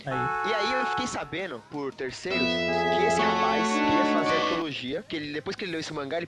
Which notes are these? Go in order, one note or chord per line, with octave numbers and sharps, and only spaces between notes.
F#4 A4 G#5
F2 B3 E5
G#4
A3 F#4 C#5
D4 D#4
B4 D5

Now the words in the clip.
Aí. E aí eu fiquei sabendo, por terceiros, que esse rapaz queria fazer arqueologia, que ele, depois que ele leu esse mangá, ele